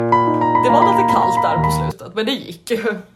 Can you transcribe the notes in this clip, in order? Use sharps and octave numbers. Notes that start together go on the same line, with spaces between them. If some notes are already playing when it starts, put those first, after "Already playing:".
Already playing: A#2
B5
D#4
A#5
B5
A#3 A#5
B5
A#5
A#3 B5
A#5
B5
A#5
D#2
B5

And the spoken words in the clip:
det var lite kallt där på slutet men det gick.